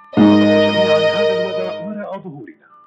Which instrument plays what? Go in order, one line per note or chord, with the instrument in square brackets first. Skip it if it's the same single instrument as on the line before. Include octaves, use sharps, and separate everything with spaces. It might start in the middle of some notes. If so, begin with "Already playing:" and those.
[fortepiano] G#2 D#4 [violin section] A#4 D#5